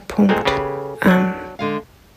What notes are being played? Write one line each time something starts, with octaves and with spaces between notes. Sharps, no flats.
A#2 G#3 C4 G#4 A4
C#3 G4 B4
F#3 D4
D3 G#3 F5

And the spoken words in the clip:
Punkt, ähm,